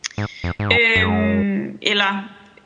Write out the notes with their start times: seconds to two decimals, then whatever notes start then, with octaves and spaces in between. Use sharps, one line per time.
0.18 G#2
0.44 F2
0.59 G#2
0.69 F#2
0.96 F#2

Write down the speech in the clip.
øhm, eller